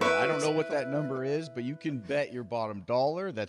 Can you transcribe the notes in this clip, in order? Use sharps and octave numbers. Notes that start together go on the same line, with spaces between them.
E4 B4 C#6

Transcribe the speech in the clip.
Right. I don't know what that number is, but you can bet your bottom dollar that